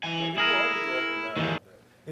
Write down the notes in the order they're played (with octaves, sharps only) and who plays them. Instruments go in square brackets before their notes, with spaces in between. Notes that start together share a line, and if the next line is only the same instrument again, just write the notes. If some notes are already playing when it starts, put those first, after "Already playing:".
[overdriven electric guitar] E3 G#5
[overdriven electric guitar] E4 [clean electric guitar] G#4 A#4 G#5
[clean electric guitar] D#2 E3 [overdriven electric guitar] G#2 D#3